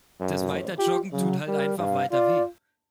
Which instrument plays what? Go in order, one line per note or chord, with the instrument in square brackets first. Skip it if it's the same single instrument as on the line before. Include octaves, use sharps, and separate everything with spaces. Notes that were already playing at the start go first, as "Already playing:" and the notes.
[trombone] F#2
[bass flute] F4 [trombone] G4
[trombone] C#3 [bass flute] F#3
[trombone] G3 [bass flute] A#4
[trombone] G2 [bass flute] F5
[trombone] F4 [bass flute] D5